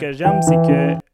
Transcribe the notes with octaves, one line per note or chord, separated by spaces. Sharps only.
E3 G5
E3
C#3